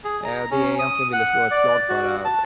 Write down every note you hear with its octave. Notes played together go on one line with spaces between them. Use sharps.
G#4
A#5
C#4
D#6
F#5
D5
F#4
A5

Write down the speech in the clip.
eh, det jag egentligen ville slå ett slag för är